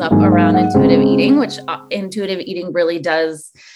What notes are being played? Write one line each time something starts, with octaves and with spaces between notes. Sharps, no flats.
G#2 F#3 A#3 G#5
F5
F#5
C#3 G#3 C4